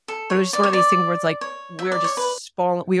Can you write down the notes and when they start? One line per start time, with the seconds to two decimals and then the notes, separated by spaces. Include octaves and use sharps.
0.08 A4
0.30 C#5
0.53 D5
0.63 C#5
0.73 D5
1.41 C#5
1.79 E5
1.92 D5
2.04 C#5
2.17 B4